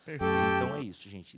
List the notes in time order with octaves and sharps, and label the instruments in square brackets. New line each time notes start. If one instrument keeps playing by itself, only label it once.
[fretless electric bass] F#2 [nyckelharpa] A3 [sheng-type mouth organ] G4 A4 [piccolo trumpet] G5